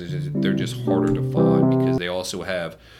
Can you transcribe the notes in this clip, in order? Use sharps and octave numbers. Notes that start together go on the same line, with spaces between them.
D3
G3 C4 E4
B2
A3 D4 G4
C3
E3 G3 C4 G4
C3